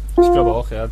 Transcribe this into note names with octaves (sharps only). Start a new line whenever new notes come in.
F4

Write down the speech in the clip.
Ich glaube auch, ja.